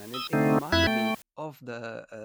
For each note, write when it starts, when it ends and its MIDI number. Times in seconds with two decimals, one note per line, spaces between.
0.14 0.27 87
0.14 0.27 88
0.33 0.58 50
0.33 0.58 57
0.33 0.58 60
0.33 0.58 63
0.72 0.86 41
0.72 0.86 64
0.72 0.86 76
0.72 0.86 90
0.72 0.86 92
0.87 1.14 57
0.87 1.14 79